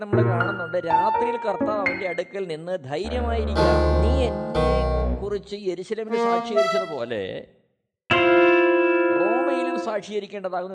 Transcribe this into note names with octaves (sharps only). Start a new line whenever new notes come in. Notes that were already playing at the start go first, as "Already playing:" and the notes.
A#2
F6
A5
A#4
C#4
C7
D2
D#3 F3 G#3
B1 D#3
A#3
E5
E4 F4 C5 C6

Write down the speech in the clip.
നമ്മൾ കാണുന്നുണ്ട്. രാത്രിയിൽ കർത്താവ് അവന്റെ അടുക്കൽ നിന്ന് ധൈര്യമായിരിക്കുക നീ എന്നെ കുറിച്ച് യരിശലമിന് സാക്ഷീകരിച്ചതുപോലെ റോമയിലും സാക്ഷീകരിക്കേണ്ടതാകുന്നു